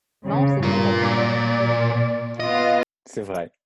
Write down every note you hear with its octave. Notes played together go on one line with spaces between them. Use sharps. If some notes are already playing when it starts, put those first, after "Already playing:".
C#3
G2 F4 A#4
A#2 D5
B3 F4 D#5